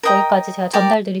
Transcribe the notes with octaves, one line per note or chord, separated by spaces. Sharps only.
A#4 D#5 G5 A#5
G4 A#4 D5 G5